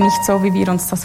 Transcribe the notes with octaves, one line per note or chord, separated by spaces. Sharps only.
A#5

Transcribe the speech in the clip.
nicht so, wie wir uns das